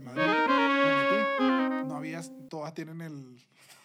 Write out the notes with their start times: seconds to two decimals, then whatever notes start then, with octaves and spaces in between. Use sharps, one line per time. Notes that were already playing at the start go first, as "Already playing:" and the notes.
0.17 D#4 C#5
0.27 G#4
0.33 A#4
0.48 C#4 C5
0.58 A#4
0.68 C#5
1.39 C4 G#4
1.49 F4
1.59 D#4
1.69 D#4